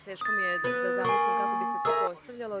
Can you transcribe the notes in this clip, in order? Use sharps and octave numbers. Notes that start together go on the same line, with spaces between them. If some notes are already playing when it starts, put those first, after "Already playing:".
D#6 A6
B3 B4
A#3 G#5 C#6
G#4 A#4 E5 E6